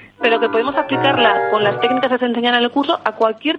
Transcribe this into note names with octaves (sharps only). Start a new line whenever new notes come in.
A#3 D4 E4 G4 B4 F5
C#5 G5 A5
G#2 B2 D#4 F#5 A#5 F6
G3 A#4 F5 G#5
B2 D3 D4
F#5 D6